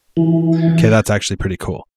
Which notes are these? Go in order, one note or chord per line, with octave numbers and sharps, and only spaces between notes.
E3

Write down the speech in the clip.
Okay, that's actually pretty cool.